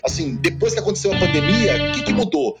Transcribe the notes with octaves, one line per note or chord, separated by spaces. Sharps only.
E2 C#3
F#1 A#2 D4
G#2 D#3